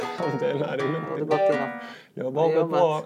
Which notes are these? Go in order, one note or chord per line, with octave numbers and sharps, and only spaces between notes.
B3 G#4 A5
F#3 A#4
D#3 E3
G3 G4 D5 G5
A#3 B3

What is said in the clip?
Alhamdulillah, det är lugnt. Hur har det gått idag? Jag har bara gått bra.